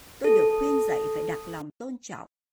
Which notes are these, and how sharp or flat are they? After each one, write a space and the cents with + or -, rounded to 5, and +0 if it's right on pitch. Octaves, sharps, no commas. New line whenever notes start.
A4 -10